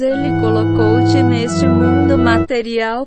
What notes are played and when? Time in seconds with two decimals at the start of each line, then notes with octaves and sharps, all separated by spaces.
0.11 G#2 E3 F#5
0.80 F#5
1.47 F#2 E3 E5
1.81 F#5
2.16 E5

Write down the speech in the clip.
ele colocou-te neste mundo material